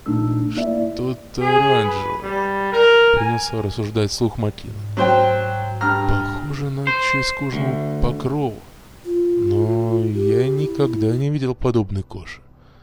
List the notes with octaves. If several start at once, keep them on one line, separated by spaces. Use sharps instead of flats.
A1 A#2 A3 D4 D#4 E6
A#3 E4 D5 E5
G#4
B4
G3
A#4
G#5
G#2
F#3 C5 G5
G2 A#5 F6
C5
D2
F4
G4
E4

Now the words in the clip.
«Что-то оранжевое»,— принялся рассуждать слух Макинон. «Похоже на часть кожного покрова, но я никогда не видел подобной кожи.